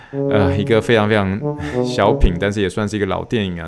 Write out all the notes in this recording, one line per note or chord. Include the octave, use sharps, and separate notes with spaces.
C#3
D3
B2
C#3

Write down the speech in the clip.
呃，一个非常非常小品，但是也算是一个老电影啊。